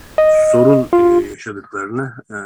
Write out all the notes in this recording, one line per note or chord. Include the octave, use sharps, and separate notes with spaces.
D#5
F4